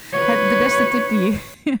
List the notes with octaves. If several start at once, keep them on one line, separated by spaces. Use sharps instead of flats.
B4 C#5